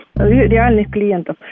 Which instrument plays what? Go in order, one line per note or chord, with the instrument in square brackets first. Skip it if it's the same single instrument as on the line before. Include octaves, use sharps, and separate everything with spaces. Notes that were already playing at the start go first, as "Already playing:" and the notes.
[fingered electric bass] C2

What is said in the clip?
э, реальных клиентов.